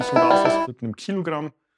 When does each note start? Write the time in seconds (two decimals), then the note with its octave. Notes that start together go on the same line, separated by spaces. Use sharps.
0.01 B3
0.16 E4
0.30 G3
0.45 E4